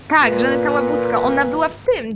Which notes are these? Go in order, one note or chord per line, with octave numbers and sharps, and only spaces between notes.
A#2 B4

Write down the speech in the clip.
Tak, Żaneta Łabucka. Ona była w tym.